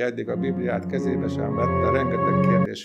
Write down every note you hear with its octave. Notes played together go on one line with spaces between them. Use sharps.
F#2 F3
F2 C#3 F3
F2 C3 F3 C#5
F#2 C#3 F3 C#5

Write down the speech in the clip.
eddig a Bibliát kezébe sem vette, rengeteg kérdés